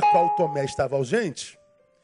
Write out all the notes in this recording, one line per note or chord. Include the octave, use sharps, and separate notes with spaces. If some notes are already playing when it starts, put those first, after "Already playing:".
G#4 C#5 G#5 A#5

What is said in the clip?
qual Tomé estava ausente,